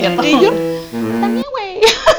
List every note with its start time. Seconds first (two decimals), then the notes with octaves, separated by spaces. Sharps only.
0.01 F3
0.16 E3
0.32 E3
0.93 A#2
1.02 A2
1.11 A#2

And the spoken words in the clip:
cierto. ¿Y yo? También, güey.